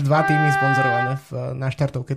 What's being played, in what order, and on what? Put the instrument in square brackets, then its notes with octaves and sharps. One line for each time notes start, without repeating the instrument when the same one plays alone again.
[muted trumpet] G4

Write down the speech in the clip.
dva týmy sponzorované v, na štartovke.